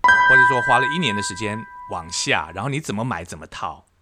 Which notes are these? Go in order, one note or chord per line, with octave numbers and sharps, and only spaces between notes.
B5 G6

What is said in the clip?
或者说花了一年的时间往下，然后你怎么买怎么套。